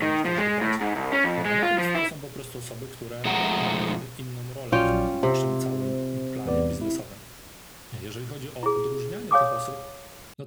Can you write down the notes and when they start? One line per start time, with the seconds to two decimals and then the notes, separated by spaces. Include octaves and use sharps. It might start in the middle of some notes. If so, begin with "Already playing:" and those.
0.02 D#3
0.25 F3
0.38 G#3
0.61 A2
0.81 G#2
0.96 C2
1.12 C#4
1.24 F2
1.45 G#3
1.62 F4
1.78 F3
1.95 E4
3.25 F2 G#3 A3 F#5 A#5
4.72 A#1 F#3 C#4 F4 D5 G5
5.23 C3 C5
6.46 E2 B3 D5
6.81 E4
8.63 E4 G#4
9.31 C#5 F5 G#5 D6 D#6